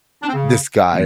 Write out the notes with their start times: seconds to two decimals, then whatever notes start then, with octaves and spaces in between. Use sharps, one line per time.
0.23 D4
0.29 C4
0.35 C#3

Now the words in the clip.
this guy, Mhm.